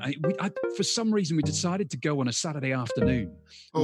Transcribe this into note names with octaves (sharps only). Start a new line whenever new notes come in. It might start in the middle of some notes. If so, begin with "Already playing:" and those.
Already playing: A#2 G3
G4 C5
C5
F4 A#4
G2 D#3 G3
C5
D#2 D#3 G3 A#4 D#5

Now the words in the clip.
I, we, I, for some reason, we decided to go on a Saturday afternoon oh.